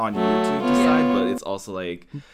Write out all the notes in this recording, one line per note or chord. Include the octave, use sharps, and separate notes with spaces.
F#3 A3
B3 F4 C#5